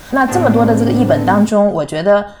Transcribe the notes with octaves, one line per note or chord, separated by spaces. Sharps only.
A2 C#3 B3 C4 D4